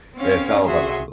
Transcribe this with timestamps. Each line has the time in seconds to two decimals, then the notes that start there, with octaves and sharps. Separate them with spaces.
0.16 C4 C#4 C#5 F5
0.66 F#4 G#4 E5 C6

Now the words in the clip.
eh, stavamo parlando.